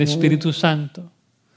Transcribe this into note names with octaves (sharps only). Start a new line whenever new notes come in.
D3
E3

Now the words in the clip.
Espíritu Santo.